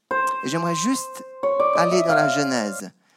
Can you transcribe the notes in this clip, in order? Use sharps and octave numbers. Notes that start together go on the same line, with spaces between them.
C5
C#5
D5
D#5
E5
F5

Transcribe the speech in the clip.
Et j'aimerais juste aller dans la Genèse,